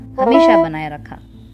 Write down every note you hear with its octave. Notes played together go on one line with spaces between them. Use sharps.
C4
A#3
E4